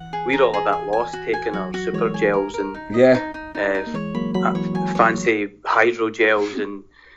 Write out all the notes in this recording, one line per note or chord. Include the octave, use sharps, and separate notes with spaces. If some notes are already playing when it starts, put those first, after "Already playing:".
Already playing: E3 F#5
G#4
A#5
G#4
G#5
G#5
F#4
G#5
F#3 F#4
F#4
E3 G#3 C#5
G#5
A#4
A#4
D#4
D#5
D#4
D#4
D#4
D#4
A#3
E3 G#3 C#5
F#3 A#3 B5
F#3 B5
E3 C#5
F#3 G#5
C#5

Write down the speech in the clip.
we're all a bit lost taking our super gels and Yeah, uh, f- uh, fancy hydrogels and